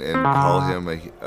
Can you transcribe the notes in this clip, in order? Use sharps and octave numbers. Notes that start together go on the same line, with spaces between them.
C4
C#3
C#3